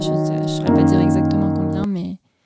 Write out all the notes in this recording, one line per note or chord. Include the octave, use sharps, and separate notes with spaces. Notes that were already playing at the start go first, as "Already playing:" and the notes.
Already playing: D#3 F#3
F#2 D#3 A#3